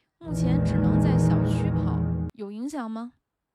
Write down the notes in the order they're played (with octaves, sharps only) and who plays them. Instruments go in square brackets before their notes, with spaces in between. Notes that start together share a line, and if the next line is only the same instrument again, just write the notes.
[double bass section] A#1 E2 D#3 E3 G#3